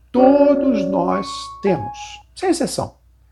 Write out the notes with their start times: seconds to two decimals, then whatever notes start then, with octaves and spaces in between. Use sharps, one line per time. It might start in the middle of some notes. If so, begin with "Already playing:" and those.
0.16 C#4 F#4 C#5 D5
1.12 C#6
1.67 G#5